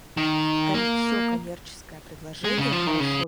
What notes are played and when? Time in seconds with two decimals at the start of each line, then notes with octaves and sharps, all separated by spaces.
0.17 D#3
0.74 A#3
2.44 G#3
2.58 C#3
2.72 F3
2.87 D#3
3.00 C#3